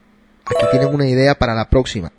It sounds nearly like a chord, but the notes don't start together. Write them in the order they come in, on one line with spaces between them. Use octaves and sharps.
C#6 B4 E5 D5 E6